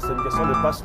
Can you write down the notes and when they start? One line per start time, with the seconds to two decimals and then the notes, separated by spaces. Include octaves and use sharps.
0.03 B2 E6
0.18 D6
0.33 A2 E3 D6
0.44 E6
0.54 D6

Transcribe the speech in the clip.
c'est une question de pas se